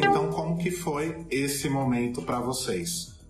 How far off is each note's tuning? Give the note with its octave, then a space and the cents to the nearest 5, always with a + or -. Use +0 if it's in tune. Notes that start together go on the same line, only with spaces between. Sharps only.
G4 +40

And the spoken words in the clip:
então como que foi esse momento para vocês?